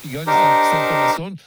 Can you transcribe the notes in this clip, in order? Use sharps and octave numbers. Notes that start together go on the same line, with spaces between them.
D4 D#4 G4 A#4 C5